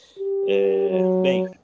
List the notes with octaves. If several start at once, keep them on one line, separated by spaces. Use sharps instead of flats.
G4
F#3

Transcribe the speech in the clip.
É, bem,